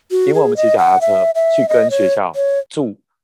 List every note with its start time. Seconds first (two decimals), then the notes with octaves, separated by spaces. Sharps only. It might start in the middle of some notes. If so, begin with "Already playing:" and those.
0.11 F#4
0.34 G#4
0.57 D#5
0.78 F#5
1.01 E5
1.35 E5
1.69 D#5
1.90 C#5
2.35 C#5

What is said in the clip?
因为我们骑脚踏车去跟学校住